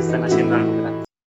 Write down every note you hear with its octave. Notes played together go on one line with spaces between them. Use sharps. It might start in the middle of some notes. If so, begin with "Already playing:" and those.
Already playing: A2 E3 F#4 G4
D#4
F#4
A2 E4